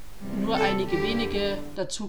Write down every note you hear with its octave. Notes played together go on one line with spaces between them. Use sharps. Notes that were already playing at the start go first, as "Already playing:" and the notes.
E2 C3 G3
A4
E2 D3 G3 G4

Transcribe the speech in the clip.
nur einige wenige. Dazu